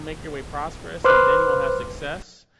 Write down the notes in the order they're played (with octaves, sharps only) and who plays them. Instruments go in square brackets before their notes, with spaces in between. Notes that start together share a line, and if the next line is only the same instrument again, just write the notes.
[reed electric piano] B4 C5 C6 D6 F6 F#6